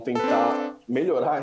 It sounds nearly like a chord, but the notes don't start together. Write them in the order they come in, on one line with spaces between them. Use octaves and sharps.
A4 B4 C4 D4